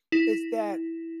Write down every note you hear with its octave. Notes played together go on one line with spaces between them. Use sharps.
E4